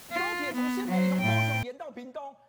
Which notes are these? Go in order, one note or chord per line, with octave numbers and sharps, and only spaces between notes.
F4
B3
F#3 C5
A2 G5